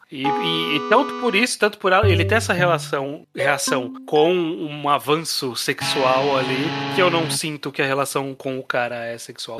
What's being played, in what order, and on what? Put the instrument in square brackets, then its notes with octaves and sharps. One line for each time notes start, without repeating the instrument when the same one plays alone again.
[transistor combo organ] B3 [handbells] G#4 [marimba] G#5 [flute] D6
[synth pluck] G2
D3
C#5
C4
G#5
[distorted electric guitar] C#3 A3